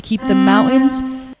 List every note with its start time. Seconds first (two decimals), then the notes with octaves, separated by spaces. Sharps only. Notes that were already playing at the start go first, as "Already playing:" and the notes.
0.22 C4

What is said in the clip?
keep the mountains